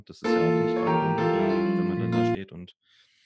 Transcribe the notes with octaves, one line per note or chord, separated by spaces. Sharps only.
A#3 F4 A4
E3
A#3
A#3 C#5
E3 G4 A#4
E3
E3 F4 A4
G3
E4
C#4 F4
F3
C#4
A#2
A#3 F4